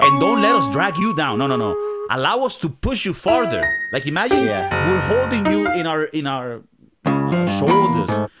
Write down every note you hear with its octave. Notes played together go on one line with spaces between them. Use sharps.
C#4 C#6
G#4
E4
A#6
G4
F#1
D#4
F5
C#2 C#3
F3
G2
E2 A#3 A4 B5
G#2 A3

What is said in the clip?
And don't let us drag you down. No, no, no. Allow us to push you farther. Like imagine Yeah. we're holding you in our in our uh, shoulders